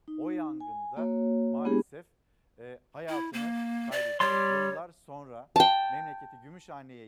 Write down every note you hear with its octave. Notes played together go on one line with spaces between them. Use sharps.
D#4
G#5
A#3 F#4 C#5
G#3 B3 D4 E4 G4 G#4
E4
A#3
D5
G3 C#5 D5 C6
G5 A5